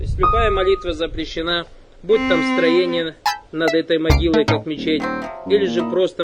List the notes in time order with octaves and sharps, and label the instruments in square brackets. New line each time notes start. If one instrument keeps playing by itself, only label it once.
[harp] D#6
[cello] C4
[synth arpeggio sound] G#5 A5 B5 E6 G6
E5
G#1 C#2 D6 F6 C7 D7
A3
A2 C#4 D#4
[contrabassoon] D#1
[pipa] D#3 F#3 C4
C3 F3 F#3
[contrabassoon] F#2
A#2
[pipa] D#4 E4